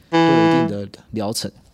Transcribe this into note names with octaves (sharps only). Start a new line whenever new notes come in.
E3